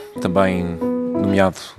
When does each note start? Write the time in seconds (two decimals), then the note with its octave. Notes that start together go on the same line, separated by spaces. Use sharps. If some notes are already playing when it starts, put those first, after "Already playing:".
Already playing: G#4
0.16 B3
0.48 G#4
0.81 B3
1.15 E4